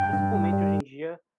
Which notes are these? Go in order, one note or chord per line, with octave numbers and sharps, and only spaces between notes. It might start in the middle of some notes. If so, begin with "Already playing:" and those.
Already playing: G2 G5
G2
G3
G3